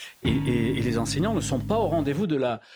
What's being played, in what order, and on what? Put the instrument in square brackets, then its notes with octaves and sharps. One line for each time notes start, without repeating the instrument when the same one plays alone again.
[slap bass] G#1 C#2 D3 C#4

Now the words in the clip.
et, les enseignants ne sont pas au rendez-vous de la